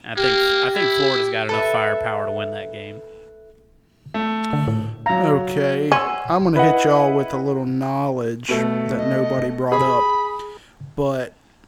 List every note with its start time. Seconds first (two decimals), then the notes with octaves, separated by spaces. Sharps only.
0.16 A#3 G4
0.75 E4
1.49 A4 B4 E5
4.14 A3
4.53 D3
4.68 A2
5.06 F#3 F5 A#5
5.92 C#4 F#5 C6 E6
6.56 E4 B4 D#5 F#5
8.49 B2 A3
8.98 D#5
9.72 G#4 B5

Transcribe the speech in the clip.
I think I think Florida's got enough firepower to win that game. Okay, I'm gonna hit y'all with a little knowledge that nobody brought up. But